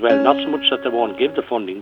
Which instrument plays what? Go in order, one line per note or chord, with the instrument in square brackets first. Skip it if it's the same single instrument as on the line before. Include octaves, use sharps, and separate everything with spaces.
[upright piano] C#4